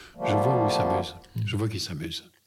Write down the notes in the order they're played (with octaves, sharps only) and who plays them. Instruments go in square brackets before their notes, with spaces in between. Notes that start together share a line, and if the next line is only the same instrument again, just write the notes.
[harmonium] D3 F3 G3 A3 A#3